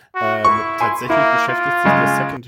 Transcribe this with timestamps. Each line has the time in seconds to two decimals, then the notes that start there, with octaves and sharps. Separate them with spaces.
0.15 F#4
0.45 E4 C#6
0.81 G#5 C6
1.10 A#3 E4
1.48 F4
1.85 C#3 G#3